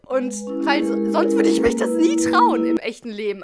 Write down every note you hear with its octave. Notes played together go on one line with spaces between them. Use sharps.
G#3 B4
C#4 E4
G4
G#4
G#3 A#4
C#4 E4 A#4
A#3 B4
E4
A#3
E4